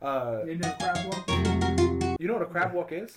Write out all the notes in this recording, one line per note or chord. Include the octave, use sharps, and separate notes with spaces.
D#5 F#5
F5 G#5
C#5 F5
C5 D#5
F2 C3 F#3 A#4 C#5
F#4 A#4
F#4 A#4
F4
F#4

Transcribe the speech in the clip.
Uh, you never crab walk before. you know what a crab walk is?